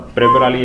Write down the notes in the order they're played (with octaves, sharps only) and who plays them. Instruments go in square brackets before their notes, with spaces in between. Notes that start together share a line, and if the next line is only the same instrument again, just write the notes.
[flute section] C6